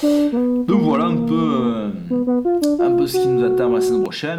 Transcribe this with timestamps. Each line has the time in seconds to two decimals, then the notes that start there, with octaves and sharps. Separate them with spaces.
0.02 D4
0.32 A#3
0.37 B3
0.70 A#3
2.10 B3
2.27 B3
2.45 F4
2.62 D4
2.79 F4
3.14 F#4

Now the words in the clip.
Donc voilà un peu, euh, un peu ce qui nous attend la semaine prochaine.